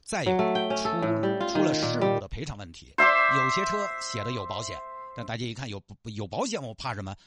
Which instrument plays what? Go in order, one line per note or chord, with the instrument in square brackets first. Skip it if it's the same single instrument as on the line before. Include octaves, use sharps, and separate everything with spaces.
[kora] F#3
A3
G5
C#4
A4
A2
G3
F4
D#3
A#2
G3
[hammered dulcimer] C5 E5 C6 D6